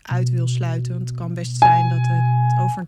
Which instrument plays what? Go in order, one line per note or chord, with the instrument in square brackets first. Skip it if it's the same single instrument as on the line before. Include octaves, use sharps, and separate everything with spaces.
[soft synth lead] B2
[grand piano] G#5